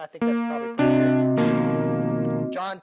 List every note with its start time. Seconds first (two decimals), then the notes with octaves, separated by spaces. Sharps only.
0.21 A#3
0.79 C3 C4 D4 F#4 D#5
1.37 B2 D#3 F3 A#3